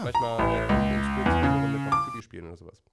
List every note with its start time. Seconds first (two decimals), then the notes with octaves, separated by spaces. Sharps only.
0.15 A#5
0.39 A1
0.69 C#2
1.26 E2
1.43 C#3
1.92 D6